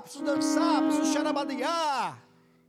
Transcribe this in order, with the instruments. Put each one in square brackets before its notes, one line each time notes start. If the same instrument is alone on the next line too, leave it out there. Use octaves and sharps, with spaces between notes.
[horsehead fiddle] C#4 D#4